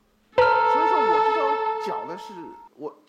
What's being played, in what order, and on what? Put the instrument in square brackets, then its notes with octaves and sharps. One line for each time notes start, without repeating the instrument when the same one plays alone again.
[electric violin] A4 [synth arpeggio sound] B4 [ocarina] A5 [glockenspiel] A#5 F6